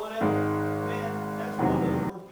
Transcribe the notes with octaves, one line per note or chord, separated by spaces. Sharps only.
G#1 G#2 D#3 G#3
F1 E2 C3 D#3 F#3